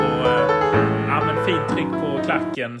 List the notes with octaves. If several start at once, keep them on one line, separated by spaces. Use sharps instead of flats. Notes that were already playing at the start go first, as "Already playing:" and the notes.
Already playing: D#2 C#3 G#3 G#4 A4
B4
C#5
A4
G#4
A1 A2 G#3
A4
B4
A4
F#2 D#3 F#3 B4
E4
D#4
E4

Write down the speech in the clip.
Och, ja, men fint tryck på klacken.